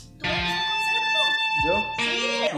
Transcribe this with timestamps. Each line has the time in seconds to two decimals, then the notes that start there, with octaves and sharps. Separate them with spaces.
0.24 F3
0.49 A5
1.99 A#3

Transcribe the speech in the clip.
Tú danos un consejo. Yo, Sí, Ya.